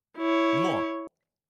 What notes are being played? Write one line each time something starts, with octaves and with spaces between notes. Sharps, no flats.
E4 C#5